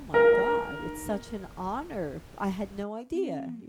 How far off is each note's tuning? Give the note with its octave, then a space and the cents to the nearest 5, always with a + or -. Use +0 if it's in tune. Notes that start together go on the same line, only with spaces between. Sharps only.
A#4 +15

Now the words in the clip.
my God, it's mm-hmm. such an honor. I had no idea." Mm-hmm.